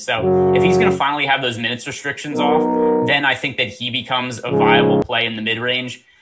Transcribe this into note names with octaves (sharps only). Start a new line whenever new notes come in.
F#2 C#3 F#3
F#3 B3 D#4 A#4
C#3 F3 G#3 D#4 G#4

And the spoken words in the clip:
So if he's going to finally have those minutes restrictions off, then I think that he becomes a viable play in the mid range.